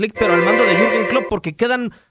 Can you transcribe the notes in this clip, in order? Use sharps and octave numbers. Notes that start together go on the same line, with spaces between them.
F4 G4 B4 C5 D5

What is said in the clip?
League, pero al mando de Jürgen Klopp, porque quedan